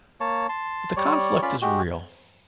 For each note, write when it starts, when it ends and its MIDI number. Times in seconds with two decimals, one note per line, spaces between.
0.20 0.47 58
0.20 0.47 73
0.20 0.47 81
0.49 0.95 81
0.49 0.95 84
0.96 1.41 55
0.96 1.41 73
0.96 1.41 74
1.42 1.56 61
1.42 1.56 65
1.42 1.56 74
1.42 1.56 83
1.62 1.82 56
1.62 1.82 66
1.62 1.82 67